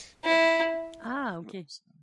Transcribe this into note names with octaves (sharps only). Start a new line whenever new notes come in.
E4